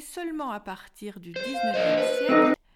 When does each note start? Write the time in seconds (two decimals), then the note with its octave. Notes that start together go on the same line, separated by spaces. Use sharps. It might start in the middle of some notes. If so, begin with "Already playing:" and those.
1.36 C5
1.54 F5
1.74 D4 A#4 C5 D#5
1.98 B4 C5
2.29 C4 D#4 A4